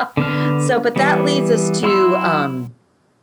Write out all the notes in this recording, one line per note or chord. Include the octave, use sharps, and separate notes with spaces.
D3 B3 F6
E3 G3 B3
F#3 E4 C6 E6